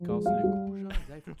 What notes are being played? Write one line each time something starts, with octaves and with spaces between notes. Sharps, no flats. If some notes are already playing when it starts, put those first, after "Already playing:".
Already playing: F3
G#3
G3 F5
G3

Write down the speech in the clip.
casses le cou, genre. Il Hey, faut que